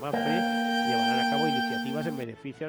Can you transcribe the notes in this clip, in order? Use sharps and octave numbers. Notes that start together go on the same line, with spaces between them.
A#3 G5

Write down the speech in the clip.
Mafre llevarán a cabo iniciativas en beneficio